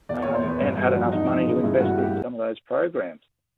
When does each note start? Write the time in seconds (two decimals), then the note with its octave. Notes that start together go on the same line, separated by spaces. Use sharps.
0.09 E2 D5
0.22 E2 C#5
0.35 C5
0.44 E2 B4
0.61 G2
0.78 G2
0.87 F#4
0.95 F3
1.12 E2 D#4
1.29 F3
1.47 C#3
1.64 G2 E4
1.80 G2 F#4
1.98 G4